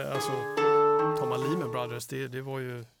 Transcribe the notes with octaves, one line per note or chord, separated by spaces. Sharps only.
D3 G#4
D3 A4
D#3
D#3